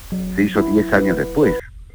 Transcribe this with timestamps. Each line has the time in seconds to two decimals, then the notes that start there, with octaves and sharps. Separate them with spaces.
0.12 F#3
0.56 E4
1.00 B4
1.43 B4